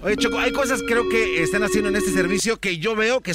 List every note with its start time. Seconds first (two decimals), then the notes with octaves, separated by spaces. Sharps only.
0.09 C4
0.18 C#4 A#4
0.97 F#4
1.74 D4
1.94 D4
2.13 C#4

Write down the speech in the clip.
Oye, Choco, hay cosas creo que están haciendo en este servicio que yo veo que